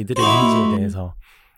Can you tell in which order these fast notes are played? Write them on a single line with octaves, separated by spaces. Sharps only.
C5 F#4 D#4 E4 E5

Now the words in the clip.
이들의 이미지에 음. 대해서.